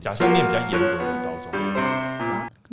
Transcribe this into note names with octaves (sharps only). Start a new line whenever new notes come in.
F3 A#3 F4 F#4
F3 C#5 F#6
B3
G2 G3
C3 C5
A#2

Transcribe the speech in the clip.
假设念比较严格的高中的话，哇，